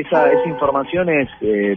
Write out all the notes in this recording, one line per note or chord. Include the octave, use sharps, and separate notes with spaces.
G4 B4 A5 A#5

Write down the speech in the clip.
esa, esa información es, eh,